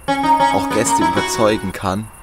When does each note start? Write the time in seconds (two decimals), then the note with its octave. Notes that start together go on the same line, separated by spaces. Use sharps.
0.08 C#4
0.23 D#4
0.40 C#4
0.71 B3
0.86 A#3
1.01 E4
1.17 F#4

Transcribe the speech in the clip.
auch Gäste überzeugen kann,